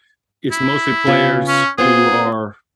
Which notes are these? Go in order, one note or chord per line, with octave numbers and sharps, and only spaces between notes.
E4
C#3 B3 F4
C#4
B3 C4 F4 G#4